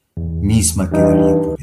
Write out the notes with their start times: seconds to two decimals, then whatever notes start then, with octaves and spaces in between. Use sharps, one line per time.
0.17 E2
0.92 G2 E3 D#4